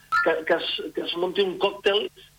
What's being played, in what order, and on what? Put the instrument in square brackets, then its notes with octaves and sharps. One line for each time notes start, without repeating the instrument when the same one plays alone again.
[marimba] E6 F6 A6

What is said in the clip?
que, que, es, que es munti un còctel